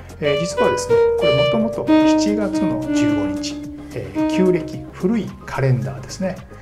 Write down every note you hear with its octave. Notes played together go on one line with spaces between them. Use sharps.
D5
B4
A#4
D5
D#4
D#4
D4
D#4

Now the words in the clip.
えー、実はですねこれもともと7月の15日、えー、旧暦古いカレンダーですね、